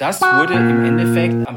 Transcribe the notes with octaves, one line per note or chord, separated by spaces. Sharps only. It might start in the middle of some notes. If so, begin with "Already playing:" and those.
F#4
A#2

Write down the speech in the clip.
das wurde im Endeffekt am